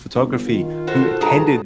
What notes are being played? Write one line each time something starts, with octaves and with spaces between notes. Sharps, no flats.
G1
D#3 F4
F#4 A4 C5
G2 G#4 A5 A#5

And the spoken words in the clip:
Photography, who attended